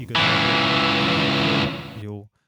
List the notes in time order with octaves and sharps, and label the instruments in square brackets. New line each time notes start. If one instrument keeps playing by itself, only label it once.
[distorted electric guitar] C#2 E3